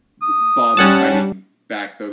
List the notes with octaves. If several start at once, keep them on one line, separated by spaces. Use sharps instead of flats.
D#6
G3 C#4 F#5 A5